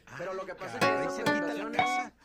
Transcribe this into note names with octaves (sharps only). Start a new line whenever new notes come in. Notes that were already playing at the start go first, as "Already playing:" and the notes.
C#4 F#4
D4
F#5 C#6